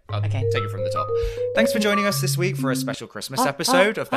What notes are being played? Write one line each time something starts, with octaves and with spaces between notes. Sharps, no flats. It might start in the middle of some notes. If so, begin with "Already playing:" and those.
G#2
A#4
E6
C5
D#6
A#4
B4
C#5
D6
C#3
C4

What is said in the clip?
I'll Okay. take it from the top. Thanks for joining us this week for a special Christmas ah, episode ah, of the